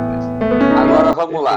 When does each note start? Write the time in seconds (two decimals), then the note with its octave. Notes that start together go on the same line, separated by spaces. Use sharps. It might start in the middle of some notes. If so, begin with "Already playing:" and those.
Already playing: A2 E3 B3
0.41 A3
0.51 B3
0.61 C#4
0.71 D#4
0.88 E4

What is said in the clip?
coisa. Acho Agora vamos lá.